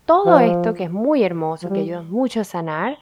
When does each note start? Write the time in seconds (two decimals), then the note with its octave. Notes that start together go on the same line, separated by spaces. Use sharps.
0.26 F3
1.63 F3
1.69 G3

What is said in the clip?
Todo esto que es muy hermoso, que ayuda mucho a sanar.